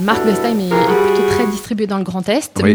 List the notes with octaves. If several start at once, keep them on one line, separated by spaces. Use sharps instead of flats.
G2 B2 D3 F#3 E4 A4
C3 E3 F4 G#4 A#4
G3 F#4 G#4